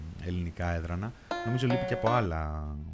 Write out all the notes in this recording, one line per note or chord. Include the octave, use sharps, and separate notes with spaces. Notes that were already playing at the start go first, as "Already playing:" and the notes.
F4
F#3
D4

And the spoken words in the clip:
ελληνικά έδρανα. Νομίζω λείπει και από άλλα